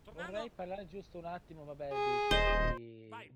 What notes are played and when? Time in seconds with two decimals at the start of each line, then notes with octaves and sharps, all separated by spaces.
1.93 G#4
2.31 D#1 C5 D#5